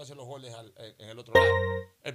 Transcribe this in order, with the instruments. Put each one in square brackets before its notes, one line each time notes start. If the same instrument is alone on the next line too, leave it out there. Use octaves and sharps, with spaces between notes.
[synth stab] F#2 A#4 C5 A#6